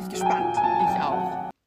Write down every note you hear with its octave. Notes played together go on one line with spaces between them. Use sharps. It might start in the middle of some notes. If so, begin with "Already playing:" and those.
Already playing: B1
F#3
G5
G#5
A#2
G#5
A#2 A5
G#5
B1 G5
F#3 F#5